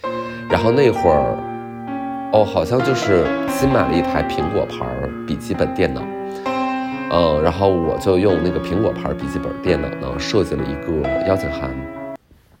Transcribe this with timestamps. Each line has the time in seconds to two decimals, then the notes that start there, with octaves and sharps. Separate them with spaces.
0.04 A#2 C5 C6
0.50 A#2 A#4 A#5
0.96 A#2 G4 G5
1.42 A#2
1.87 C#4
2.33 A#3
2.79 E3 F4 F5
3.02 E4 E5
3.25 C#4 C#5
3.48 C4 C5
3.71 C4 C#4 C5
3.94 C4 C5
4.16 A#2 G4
4.40 G#4
4.63 A#2
5.08 A#2
5.54 C4
6.00 G3
6.46 C4 C5
6.92 C#3
7.37 C#3
7.83 C#3
8.29 F3 C#4 C#5
8.75 F3
9.21 C#4
9.66 E3
10.12 C#4
10.59 E3
11.04 C4 E4 E5
11.50 C#3
11.96 C#3